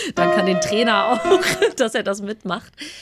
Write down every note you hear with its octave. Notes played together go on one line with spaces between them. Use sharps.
F4 D#5
E5
F4
F#4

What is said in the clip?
Dann kann den Trainer auch, dass er das mitmacht.